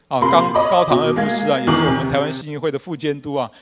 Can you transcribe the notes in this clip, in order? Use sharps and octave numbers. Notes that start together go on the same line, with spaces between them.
C3 A#3 F4 B5 C6
C#5 D#5 B5 D6
B2 D6
G#3 A#3 F5 G#6
E2 D#3 E3 C#6 D6
C3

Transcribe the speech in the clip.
啊，刚高堂恩牧师啊，也是我们台湾信义会的副监督啊。